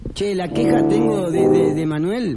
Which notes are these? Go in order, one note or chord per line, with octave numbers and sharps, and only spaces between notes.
D2 D3 E4
G#2 B2 G4